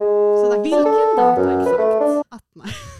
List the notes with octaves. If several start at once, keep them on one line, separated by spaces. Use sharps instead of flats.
G#3
D4
A4
B3
F#2
B4
A3
D4